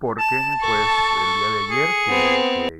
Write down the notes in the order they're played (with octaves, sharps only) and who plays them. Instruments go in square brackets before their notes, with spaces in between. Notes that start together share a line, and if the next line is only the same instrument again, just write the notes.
[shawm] A5 [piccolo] E7
[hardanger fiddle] A4 [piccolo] C#6
[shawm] G#4 [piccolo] C#7
[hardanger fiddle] B3 C4